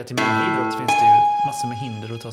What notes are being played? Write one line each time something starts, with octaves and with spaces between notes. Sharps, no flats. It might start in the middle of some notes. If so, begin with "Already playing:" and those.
A2
G#5